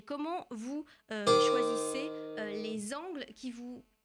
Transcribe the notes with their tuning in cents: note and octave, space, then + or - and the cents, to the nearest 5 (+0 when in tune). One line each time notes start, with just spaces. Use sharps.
D#3 +0 C5 -15 D6 +0